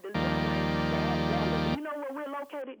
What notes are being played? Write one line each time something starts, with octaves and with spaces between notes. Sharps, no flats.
D#2 D#3 F3 G3 A#3 D5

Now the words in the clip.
delivering to Angola. Do you know where we're located?